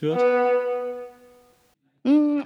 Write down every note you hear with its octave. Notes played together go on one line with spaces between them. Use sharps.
B3